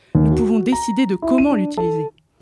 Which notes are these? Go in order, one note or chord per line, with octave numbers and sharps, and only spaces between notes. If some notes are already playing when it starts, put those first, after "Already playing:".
D#2
F#4
A#5
E4
D#7
D4
A4